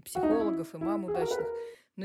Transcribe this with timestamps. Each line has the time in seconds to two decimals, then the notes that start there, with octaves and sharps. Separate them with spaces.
0.15 F#4
0.23 D#4
0.31 C#4
0.40 E4
0.81 E4
1.08 G#4
1.14 F#4
1.22 A#4
1.31 B4
1.38 A#4